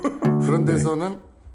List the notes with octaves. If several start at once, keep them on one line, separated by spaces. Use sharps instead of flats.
D2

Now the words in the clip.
그런 데서는